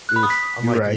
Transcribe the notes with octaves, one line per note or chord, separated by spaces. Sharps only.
F#6
B5
D#6
B6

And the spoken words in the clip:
Oof, Unlike you're right.